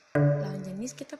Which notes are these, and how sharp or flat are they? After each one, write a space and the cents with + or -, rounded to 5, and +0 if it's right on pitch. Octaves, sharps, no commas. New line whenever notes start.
D3 -30